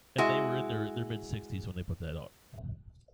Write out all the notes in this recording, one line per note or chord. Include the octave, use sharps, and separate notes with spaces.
G#3 E4 F#4